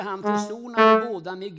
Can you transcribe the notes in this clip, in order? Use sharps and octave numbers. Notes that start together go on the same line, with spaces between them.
G#3
A3